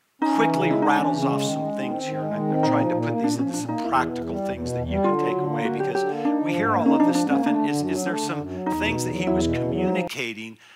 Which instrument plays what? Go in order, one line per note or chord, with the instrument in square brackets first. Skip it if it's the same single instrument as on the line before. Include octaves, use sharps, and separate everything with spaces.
[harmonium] C#4 [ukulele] D#4
[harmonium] E3
C#3
[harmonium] G#3 [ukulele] E4
[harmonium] C#4 [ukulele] D#4
[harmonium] E3
[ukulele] D4
[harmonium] C#3
[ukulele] C#4
[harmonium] G#3
D#3
G#3
D#3
C4
D#3
G#3
D#3
C4
[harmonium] A#2 [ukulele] D#4
[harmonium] F3
A#2
A#3
[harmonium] A#2 [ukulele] D4
[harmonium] F3 [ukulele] C#4
[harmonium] A#2 [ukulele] D4
[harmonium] A#3 [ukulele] D#4
[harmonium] E2 [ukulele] E4
[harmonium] B2
E2
G3
E2
B2
E2
G3
[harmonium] D3 [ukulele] F4
[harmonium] F#3
D3
A#3
[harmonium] D3 [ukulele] F#4
[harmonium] F#3 [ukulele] G4
[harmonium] D3 [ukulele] G4
[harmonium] A#3
[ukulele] D4 [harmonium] D#4
[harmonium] F3
G#2
A#3
[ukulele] C#4 [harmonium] D#4
[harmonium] F3 [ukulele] D4
[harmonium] G#2 [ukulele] D4
[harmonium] A#3 [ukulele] C#4
[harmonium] A3 [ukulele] D4
[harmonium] D3
F#2
F#3
[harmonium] A3 [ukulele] D4
[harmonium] D3
F#2
F#3
[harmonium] E2 [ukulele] D#4
[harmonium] B2
E2
F#3
[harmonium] E2 [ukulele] E4
[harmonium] B2
E2
F#3
[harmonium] F3 [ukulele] D#4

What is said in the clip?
quickly rattles off some things here, and I'm, I'm, trying to put these into some practical things that you can take away because we hear all of this stuff, and is, is there some things that he was communicating